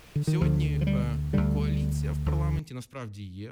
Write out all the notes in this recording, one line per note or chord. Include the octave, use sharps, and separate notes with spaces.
D3
D#3
D2 D3 F3
F3
G3
D2 D3 G3
D2 D3